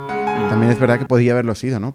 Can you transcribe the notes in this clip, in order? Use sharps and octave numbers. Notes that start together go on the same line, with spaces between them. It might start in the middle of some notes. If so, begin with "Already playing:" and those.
Already playing: C#3
G#3 F#5
G#5
C#3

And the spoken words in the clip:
Mm. También es verdad que podía haberlo sido, ¿no?